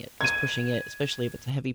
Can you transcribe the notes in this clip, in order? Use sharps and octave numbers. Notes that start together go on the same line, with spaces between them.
G#6 D#7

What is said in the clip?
it because pushing it, especially if it's a heavy